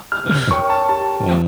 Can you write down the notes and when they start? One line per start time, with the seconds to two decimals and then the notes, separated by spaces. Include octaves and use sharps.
0.12 G4 F6
0.31 F6
0.51 A#4 C#5 G5 C#6
0.70 A5
0.89 G4 A5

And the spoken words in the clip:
うん。